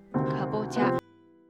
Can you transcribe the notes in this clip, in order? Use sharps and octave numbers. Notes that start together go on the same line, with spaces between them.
D2 C3 D#3 C4
B3
C3 F3 C4